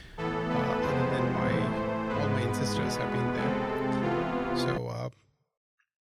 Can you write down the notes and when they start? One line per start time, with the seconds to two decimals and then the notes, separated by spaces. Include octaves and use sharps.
0.17 A2 E3 B3 A4
0.49 B4
0.82 F2 C3 G#3 B3 C5
1.45 A2 E3 A3
2.09 G#2 G#3 B3 B4
2.74 E2 B2 G#3 B3
3.37 C3 G#3 C4 A4
4.02 C3 E3 B3 F4